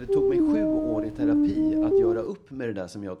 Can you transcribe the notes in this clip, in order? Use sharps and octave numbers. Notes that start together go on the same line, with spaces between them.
G4
G4
F4
D#4
D4
D#4
D4
D#4
D#4
G4
F4